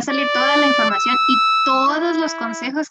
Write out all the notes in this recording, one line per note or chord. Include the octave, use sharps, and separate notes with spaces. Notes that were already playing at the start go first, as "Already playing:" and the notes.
D5
E6
E4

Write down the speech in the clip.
a salir toda la información y todos los consejos